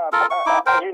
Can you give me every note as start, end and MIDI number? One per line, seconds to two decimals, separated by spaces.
0.12 0.26 65
0.12 0.26 69
0.12 0.26 70
0.30 0.45 85
0.46 0.59 63
0.46 0.59 64
0.46 0.59 86
0.66 0.78 70
0.66 0.78 72
0.66 0.78 79